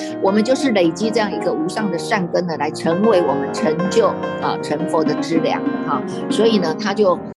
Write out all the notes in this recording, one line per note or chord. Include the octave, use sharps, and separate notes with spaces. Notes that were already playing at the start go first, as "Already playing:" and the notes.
Already playing: C2 D#4
A#2
A#2 F4
C2
D#4
C#3 F4
F2
F#1 D#4
F#1
G#4
D#2 F#4
D#3
D#3 A#4
D#2
A#1
A#2
A#2
A#1
D#3 C5
C5
F#2 F#4
G#4
F#1 G#4
F#1
C5
D#3 A#4
C5
F#2
A#4
G#1
G#1 C5
D#3 A#4
C3
C#2 D#4
C#2
C4
D#3 C#4
A#3
C3 C4
C#2 A#3
C4
C#2 A#3
D#2 G#3
F#3
C#3 A#3
C#4
C#3 C4
A#3
D#2 G#3
C#3
D#2
F1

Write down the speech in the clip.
我们就是累积这样一个无上的善根呢，来成为我们成就啊成佛的资粮哈。所以呢，他就。